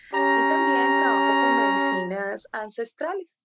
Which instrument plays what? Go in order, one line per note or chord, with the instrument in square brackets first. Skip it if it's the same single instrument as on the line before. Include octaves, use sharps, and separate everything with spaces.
[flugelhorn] C#4 [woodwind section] G4 A#5